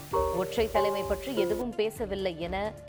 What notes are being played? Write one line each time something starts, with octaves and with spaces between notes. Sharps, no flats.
G4 A#4 C#5 A#5 C#6
G4 C#5 G#5 C6
F4 C5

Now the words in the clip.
ஒற்றை தலைமை பற்றி எதுவும் பேசவில்லை என